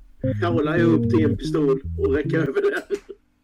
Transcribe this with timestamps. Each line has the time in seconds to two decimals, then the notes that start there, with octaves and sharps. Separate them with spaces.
0.23 G#2 C3 C4
0.50 B2 B3
0.65 D#3
0.77 A#2 A#3
1.04 G2
1.45 D#3
1.84 E2
2.24 C#3 E3